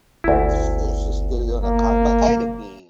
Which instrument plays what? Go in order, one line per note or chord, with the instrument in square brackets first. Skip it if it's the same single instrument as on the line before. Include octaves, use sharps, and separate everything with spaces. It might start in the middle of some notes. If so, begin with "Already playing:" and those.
[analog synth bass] G1 [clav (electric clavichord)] D2 E4
[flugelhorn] A#3